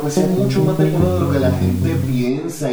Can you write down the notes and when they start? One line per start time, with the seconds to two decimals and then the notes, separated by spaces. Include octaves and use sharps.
0.17 F#3
0.38 C3
0.58 D#3
0.79 D#3
1.00 F#2
1.21 C#3
1.42 F#2
1.61 F#2
1.82 C3
2.03 C3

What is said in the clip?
poesía es mucho más de pueblo de lo que la gente piensa